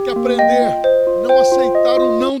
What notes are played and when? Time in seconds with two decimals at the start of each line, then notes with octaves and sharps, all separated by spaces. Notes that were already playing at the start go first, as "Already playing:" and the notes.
Already playing: G4
0.16 A#3
0.38 D#5 G5
0.62 F4
0.84 C5 D#5
1.07 F4
1.29 C5 G5
1.52 F4
1.75 D#5
1.97 F4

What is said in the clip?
que aprender não aceitar o não